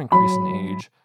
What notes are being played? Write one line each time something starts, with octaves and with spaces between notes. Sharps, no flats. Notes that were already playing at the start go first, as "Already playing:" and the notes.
F#3 B5